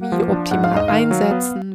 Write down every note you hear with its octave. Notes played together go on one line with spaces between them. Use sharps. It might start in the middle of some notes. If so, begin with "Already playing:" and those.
Already playing: A#3 F#5
F3
D4
G#2 F#5
F5
G#2
D#5
D#3 F5
F#3
B3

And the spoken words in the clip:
wie optimal einsetzen,